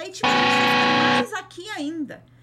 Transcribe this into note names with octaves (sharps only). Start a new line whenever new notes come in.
B3 C#4